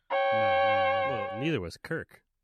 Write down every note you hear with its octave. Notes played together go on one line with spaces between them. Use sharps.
C#5 G5